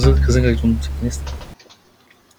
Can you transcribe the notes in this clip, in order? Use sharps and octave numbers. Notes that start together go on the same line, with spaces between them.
C#2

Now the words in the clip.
생- 그 생각이 좀 들긴 했어.